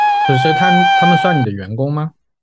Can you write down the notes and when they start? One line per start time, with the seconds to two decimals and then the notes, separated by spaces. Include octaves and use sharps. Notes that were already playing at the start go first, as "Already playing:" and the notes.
Already playing: G#5
0.24 G5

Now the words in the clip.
所以他们他们算你的员工吗？